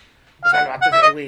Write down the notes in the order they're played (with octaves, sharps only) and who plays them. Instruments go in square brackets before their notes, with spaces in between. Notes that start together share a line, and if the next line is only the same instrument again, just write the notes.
[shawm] F5
F#5
F#5
E5
D#5